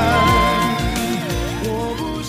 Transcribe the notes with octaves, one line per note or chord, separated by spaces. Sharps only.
C6